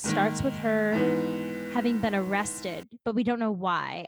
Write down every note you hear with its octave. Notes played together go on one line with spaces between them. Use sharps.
G#2 D#3 A#3
G#2 E3 B3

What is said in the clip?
starts with her having been arrested, but we don't know why.